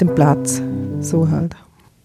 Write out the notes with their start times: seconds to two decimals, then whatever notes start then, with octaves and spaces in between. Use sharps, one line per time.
0.07 C3 B4
0.28 C3
0.50 C3
0.70 G2
0.90 D3
1.11 G2